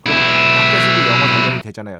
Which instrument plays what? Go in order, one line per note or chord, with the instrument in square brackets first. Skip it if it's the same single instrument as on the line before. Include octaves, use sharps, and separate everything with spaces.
[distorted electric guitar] B1 E4